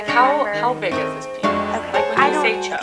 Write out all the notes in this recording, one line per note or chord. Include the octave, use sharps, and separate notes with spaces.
G#3 C#4 D4 G5 A#6 C#7 F7
D#3
A3 C4 D#4 G#4
F2 G#3 A3 D4 F#4 F5
G#4 C5 C#5 F#5 A5
G3 F#4 D5